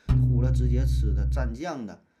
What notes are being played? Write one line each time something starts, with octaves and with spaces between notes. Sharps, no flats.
B1 C#3